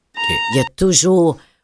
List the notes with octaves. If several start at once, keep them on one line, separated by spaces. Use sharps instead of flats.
A#5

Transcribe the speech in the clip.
Il y a toujours